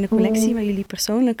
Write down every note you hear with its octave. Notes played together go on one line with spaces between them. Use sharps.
A3